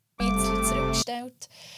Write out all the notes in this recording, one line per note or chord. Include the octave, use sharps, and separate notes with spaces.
F#1 C3 G3 A3 D6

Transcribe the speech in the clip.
bisschen zurückgestellt